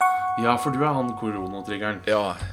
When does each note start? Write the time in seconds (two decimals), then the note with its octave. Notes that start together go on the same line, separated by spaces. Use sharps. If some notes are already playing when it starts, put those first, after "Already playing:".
0.01 F#5 C#6